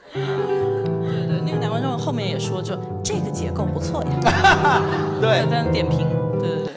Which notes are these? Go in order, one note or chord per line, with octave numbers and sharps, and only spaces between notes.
C#3 G4
G4
F#3 B3 G#4
G4
A2
E3 A3
C3
D#3 F#3 B3
A#2 G#4
G3 B3
A#2
G3 A#3
A2 A4
F#3 B3
G2
D3 F3 G#3 B3
F2
D3 F3 A3
E2
C#3 F#3 B3
F4
F#2 F#4
F#4
D#3 F#3 B3 G4
G4
G#2 G4
D#3 G#3 B3
C3
D#3 G#3 B3 A#4
E2 C5
C3 D#3 G#3 B3
B4
A#2 B4
G3 B3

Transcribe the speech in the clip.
啊！对对对，那个男观众后面也说，就这个结构不错呀，对他，在点评。对对对。